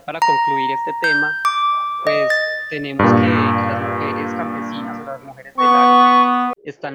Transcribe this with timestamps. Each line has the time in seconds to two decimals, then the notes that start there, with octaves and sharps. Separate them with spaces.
0.22 A#5
1.04 G6
1.45 D6
2.07 D#5
2.30 A6
2.99 G2 A#2
5.58 B3 C#6